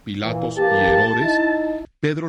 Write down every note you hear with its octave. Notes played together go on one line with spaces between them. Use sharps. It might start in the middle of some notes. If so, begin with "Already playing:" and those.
A#2 E3
E3 A#3 G4 A5
D#4 E4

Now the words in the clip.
Pilatos y Herodes, Pedro